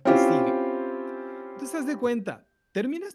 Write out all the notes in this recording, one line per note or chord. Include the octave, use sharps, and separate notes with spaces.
C4 C#4 E4 F4 G4 C5